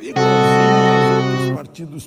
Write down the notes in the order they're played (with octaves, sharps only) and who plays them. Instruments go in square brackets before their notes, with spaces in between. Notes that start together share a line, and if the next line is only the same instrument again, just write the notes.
[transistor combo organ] C3 [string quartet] G3 D#5 [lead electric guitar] F#4 [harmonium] A4